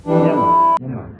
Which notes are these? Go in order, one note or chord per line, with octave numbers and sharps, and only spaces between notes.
F2 E3 G3 D4
D4
E4